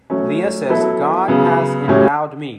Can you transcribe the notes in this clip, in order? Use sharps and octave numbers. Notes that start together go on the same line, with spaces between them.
F#3 A3 C#4
F#3 B3 E4 A4
C#3 F#3 B3
A2 F#3 A3 C#4 G4